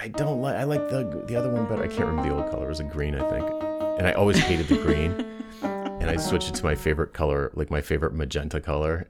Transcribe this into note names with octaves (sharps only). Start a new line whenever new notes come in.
D#4
D4
D4
A#3
A3
A#3
C4
D#4
D#4
D#4
D#4
D#4
F#4
A3
A3
G3
D#3
F#3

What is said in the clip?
I don't like. I like the the other one better. I can't remember the old color. It was a green, I think." And I always hated the green. and I switched it to my favorite color, like my favorite magenta color.